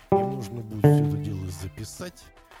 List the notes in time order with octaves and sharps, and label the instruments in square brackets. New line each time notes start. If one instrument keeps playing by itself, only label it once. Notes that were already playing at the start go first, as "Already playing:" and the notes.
[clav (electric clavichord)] G3
D3